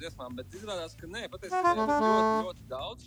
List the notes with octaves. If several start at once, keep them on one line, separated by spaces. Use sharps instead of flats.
F#4
F4
A3
D4
A3